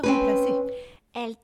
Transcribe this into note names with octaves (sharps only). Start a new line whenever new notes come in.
C4 C#4 B4